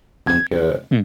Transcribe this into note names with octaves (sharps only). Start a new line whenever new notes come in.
G#6